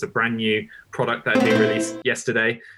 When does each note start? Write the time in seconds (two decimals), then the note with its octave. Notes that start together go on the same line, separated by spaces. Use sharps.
1.35 C4
1.40 B3
1.45 A3
1.50 C5
1.55 E4